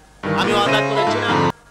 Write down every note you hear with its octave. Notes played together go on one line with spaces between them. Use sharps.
G2 D#3 E3
A#2 B3
C#3 C5 E5 A#6 D#7
F4 A4 E5 F5 B5
G#2
F2 G#2 D3 F3 A#5